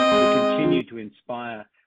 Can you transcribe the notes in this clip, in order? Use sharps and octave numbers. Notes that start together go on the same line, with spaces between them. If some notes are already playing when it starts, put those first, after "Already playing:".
Already playing: C4 D#5
G#3
F3